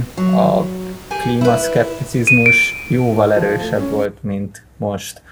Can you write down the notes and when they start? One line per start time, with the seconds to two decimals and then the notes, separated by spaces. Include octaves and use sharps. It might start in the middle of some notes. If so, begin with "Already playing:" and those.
0.17 F#3
1.11 G4 G#4 G#5
1.41 E4 B4
2.27 D#7
2.46 D7
3.36 F3
3.60 A3
3.79 C#4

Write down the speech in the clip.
a klímaszkepticizmus jóval erősebb volt, mint most.